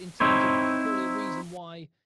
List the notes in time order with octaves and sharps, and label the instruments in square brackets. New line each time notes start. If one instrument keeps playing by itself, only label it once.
[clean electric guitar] C4 D#4 E4 C5 C#5